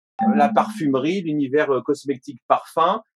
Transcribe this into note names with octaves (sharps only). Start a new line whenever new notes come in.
G#3 A3 G5